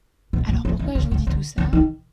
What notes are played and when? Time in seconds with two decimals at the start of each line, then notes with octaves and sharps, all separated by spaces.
0.33 B2
0.49 A#2
0.65 E3
0.79 D#3
0.95 C#3
1.11 C#3
1.27 D3
1.58 D3
1.73 D#3